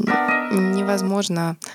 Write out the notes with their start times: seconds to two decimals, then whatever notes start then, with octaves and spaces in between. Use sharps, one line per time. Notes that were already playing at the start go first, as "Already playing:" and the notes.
0.07 B3 D4 A#4 E5
0.28 D#5 E5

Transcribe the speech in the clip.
невозможно,